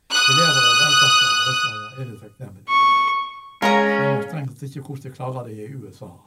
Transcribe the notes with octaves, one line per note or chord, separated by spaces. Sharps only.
D#6 F#6
C#6
G#3 C#4 A#4 C#5 F5 A#5